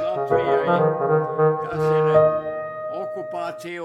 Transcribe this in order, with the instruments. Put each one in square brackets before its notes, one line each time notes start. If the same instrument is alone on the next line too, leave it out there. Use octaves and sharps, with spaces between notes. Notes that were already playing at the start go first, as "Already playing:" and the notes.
Already playing: [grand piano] D#5
[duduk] C#3
[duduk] C#3 [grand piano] B4
[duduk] C#3
F3
D#3
C#3
D#3
D#3
D#3
[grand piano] D#5